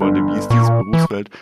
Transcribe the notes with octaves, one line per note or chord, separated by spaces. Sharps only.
G1 D3
A#2 C#6
E3